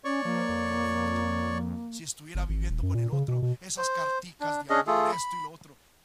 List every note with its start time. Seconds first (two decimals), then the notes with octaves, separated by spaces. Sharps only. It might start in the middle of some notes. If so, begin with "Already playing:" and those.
0.04 C#4 C#5 D5 C#6
0.25 F3 A#3
0.49 F2
2.35 G1
2.49 G#1
2.70 D#1
2.83 F#2
2.95 A#2
3.12 C#3
3.28 B2
3.42 B2
3.78 C5
4.41 D4
4.70 C#4 D4 G#4 D#5
4.87 A3 F4 G#4 A4
5.12 B5